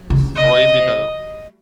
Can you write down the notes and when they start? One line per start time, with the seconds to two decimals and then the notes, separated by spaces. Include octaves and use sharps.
0.10 C#3
0.35 D#5